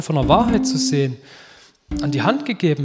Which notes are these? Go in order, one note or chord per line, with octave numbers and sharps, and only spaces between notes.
D4
C4
A#3
C4
D4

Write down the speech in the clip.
von der Wahrheit zu sehen, an die Hand gegeben